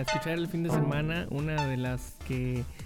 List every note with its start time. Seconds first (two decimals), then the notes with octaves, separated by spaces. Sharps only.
0.08 D#5 A5 F#6 C7
0.69 B2 D#3 A3
1.58 A5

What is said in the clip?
escuchar el fin de semana, una de las que